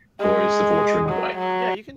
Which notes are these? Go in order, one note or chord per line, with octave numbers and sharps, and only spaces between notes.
G#3
F#3
F#3